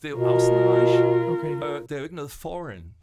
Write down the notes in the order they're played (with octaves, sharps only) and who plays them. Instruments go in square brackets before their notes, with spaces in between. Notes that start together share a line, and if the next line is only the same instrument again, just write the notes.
[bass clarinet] B2 [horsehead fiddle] F4 A#4